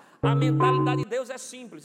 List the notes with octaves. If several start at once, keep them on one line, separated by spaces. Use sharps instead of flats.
C#3 A#4
D#4
F#4
D#4